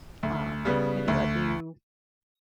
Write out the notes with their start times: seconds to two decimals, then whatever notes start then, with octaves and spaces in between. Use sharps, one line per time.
0.23 D2
0.65 C#3 G3 B3
1.08 D2